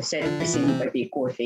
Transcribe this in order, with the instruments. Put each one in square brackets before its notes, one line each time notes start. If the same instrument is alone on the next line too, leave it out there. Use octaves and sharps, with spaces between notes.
[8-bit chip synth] E4
[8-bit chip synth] D3 D4 [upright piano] F3
[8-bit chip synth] E3 E4 [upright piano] F3
[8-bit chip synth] B2 B3
[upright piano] E3
[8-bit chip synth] C3 C4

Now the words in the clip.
сядь, посиди, попей кофе.